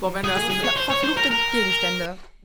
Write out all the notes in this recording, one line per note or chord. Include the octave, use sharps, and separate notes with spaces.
G#4
G#4
G#4
C#5
C5
C#5
C5
A#4
A#4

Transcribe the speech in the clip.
Boah, wenn du das so verfluchte Gegenstände.